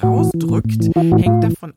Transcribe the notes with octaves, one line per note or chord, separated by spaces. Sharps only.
A2 F#4
E3
E3
A2
A2
E3
E3 F4
A2 F#4
A2 F4
E3